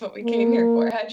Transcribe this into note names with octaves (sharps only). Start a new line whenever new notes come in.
A#3